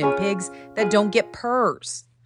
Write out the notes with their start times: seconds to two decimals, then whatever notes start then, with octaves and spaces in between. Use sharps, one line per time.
0.02 C#4 F4 G#4 B4 C#5
0.77 F4 G#4 B4 D#5
1.17 D#5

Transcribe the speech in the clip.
in pigs that don't get PRRS.